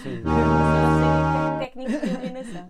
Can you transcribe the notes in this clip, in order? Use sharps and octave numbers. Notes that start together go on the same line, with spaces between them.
D#2 D#3 C#4 D#4